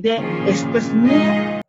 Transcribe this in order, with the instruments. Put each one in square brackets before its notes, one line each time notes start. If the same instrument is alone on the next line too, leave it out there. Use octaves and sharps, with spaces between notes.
[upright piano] D#3 [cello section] F3 A#3 C#4 F4 G#4
[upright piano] A#2
A#2
C#3
[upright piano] F3 [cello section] G#3 D#4 G#4 D#5